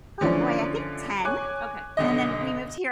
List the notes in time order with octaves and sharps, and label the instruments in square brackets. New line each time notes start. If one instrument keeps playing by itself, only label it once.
[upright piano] D3 E3 F3 C#4 D4
C#5 G#5 D6 F#6
B1 D3 D#5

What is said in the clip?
Oh boy, I think ten. Okay. And then we moved here.